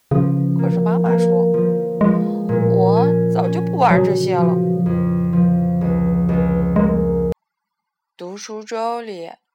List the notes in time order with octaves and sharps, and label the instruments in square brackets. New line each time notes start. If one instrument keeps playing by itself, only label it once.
[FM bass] C#3 [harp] F3
[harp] A#3
A#3
F3
[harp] F3 [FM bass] G#3
[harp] A#2
C#4
C#4
[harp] C#3 [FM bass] F#3
[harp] F3
F2
F3
C#2
C#2
[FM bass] G#3 [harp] A#3